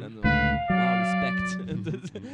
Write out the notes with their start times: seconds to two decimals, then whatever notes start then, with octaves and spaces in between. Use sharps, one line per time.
0.24 C#2 A2 D3 B4 F5
0.70 F#3 D5